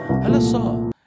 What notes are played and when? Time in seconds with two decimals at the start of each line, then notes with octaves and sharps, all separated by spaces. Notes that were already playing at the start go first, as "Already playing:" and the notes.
Already playing: A#6
0.09 C2
0.28 A#2 F3 A3